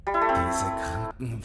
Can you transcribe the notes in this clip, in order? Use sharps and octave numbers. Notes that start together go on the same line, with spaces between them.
G3
E4
A3
C4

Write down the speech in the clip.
Diese kranken